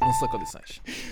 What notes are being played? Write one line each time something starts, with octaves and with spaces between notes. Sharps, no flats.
A5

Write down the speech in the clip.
Não são condições.